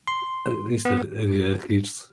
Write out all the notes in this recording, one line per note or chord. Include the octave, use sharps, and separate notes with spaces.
C6
B3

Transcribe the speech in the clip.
Isto a, a, a rir-se.